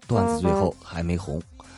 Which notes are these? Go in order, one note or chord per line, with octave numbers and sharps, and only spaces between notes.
A#3
G3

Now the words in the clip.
段子最后还没红，